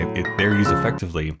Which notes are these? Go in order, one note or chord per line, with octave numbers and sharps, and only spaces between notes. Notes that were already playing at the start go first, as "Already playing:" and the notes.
Already playing: A2 F#3
A#6
A6
F#6
C#2 C#3 F3 E6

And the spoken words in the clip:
it, it, they're used effectively.